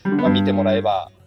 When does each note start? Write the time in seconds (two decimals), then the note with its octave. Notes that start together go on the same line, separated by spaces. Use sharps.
0.05 G3
0.12 D3
0.19 B3
0.25 G2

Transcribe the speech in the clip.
まあ、見てもらえば、